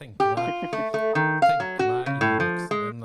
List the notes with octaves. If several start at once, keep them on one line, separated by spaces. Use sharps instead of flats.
G4
F4
A3
A3
D#3
F5
F#3
F#4
C#3
A2
F3
G#3